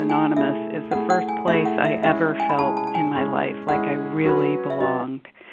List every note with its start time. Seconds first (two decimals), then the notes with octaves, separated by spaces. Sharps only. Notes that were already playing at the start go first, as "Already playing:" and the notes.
Already playing: A3 E4 G#4
0.10 G#5
0.37 A3 E4 G#4 E5
0.91 A3 E4 G#4 F#5
1.10 F#5
1.29 G#5
1.47 A3 E4 G#4 E5
1.65 F#5
1.85 E5
2.03 G#3 C#4 E4 G#4 E5
2.40 G#5
2.49 B5
2.58 G#3 C#4 E4 G#4 A5
2.77 A5
2.87 A5
2.95 G#5
3.14 G#3 C#4 E4 G#4
3.69 G#3 C#4 E4 G#4 F#5
4.25 F#3 C#4 F#4 B4
4.70 E5
4.80 F#3 C#4 F#4 B4 D#5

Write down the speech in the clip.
Anonymous is the first place I ever felt in my life like I really belonged.